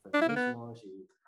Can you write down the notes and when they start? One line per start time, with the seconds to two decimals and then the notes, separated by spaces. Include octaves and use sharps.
0.14 D4
0.22 E4
0.29 A#3
0.36 B3